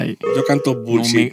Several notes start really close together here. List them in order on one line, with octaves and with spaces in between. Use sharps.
A#4 G#4 B4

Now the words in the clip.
ahí. Yo canto No me, bullshit.